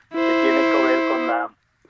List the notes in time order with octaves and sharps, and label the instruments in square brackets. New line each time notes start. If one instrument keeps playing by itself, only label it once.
[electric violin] E4 C5